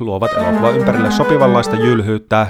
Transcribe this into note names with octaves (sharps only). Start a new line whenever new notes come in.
D#5
A3
G#3
A#4
G3
B3
G#3
B4
G3
A4
G#4